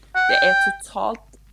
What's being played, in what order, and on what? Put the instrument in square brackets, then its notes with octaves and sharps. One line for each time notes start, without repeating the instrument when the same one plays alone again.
[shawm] F#5
G5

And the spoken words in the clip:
Det er totalt